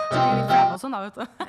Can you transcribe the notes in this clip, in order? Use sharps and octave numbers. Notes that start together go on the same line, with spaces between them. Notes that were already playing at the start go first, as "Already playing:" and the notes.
Already playing: D#5
C3 F3 C4
C2
C3 F3 C4